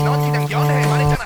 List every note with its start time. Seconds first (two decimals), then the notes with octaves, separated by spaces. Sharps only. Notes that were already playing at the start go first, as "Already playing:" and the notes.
Already playing: D3
0.48 D3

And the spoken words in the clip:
넌 그냥 연해. 말했잖아.